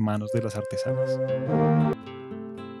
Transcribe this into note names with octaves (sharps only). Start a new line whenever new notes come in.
C5
C3
D#3 A#3 G4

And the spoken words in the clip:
manos de las artesanas.